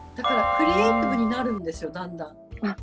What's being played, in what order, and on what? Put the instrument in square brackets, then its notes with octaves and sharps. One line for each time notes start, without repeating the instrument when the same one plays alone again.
[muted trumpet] C4 [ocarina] D5 [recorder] F5 [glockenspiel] D6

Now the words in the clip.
だからクリエイティブになるんですよ、だんだん。